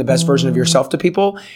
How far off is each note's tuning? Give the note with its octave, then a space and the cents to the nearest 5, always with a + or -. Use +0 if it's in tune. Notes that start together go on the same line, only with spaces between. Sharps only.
E3 +20